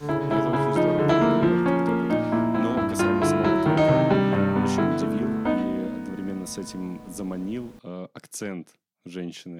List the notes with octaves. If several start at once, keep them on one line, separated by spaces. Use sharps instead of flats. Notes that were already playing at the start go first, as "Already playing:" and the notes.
Already playing: D3
C#3 E4
C#3 E4
C#3 E4
F3 D#4
D3
E4
A#3
F3
C#4
A#3
A#2 D#4
A#2 E4
C4 E4
G2 E4
G2 F4
D3 E4
F#3 E4
D#3
D#4
C3
G3
G2
B3
D3 E4
A3
A3
B3 D#4